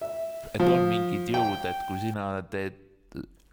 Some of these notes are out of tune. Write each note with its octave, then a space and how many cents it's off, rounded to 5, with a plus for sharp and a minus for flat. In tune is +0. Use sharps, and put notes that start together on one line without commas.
E5 -5
F3 +15
G5 -10